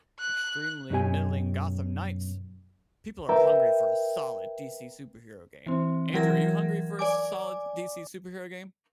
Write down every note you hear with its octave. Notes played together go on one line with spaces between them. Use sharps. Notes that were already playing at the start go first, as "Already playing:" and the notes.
F#6
F#2 B2 D#4 G4 G#5
A#4 B4 E5 G5 A#5
E3 C4
E3 F#3 G3 A#4 G#6 A#6
D5 G#5 D6